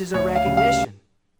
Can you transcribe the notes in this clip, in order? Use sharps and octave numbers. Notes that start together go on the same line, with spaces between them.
D2 C#5
F5
C#3 G3
F5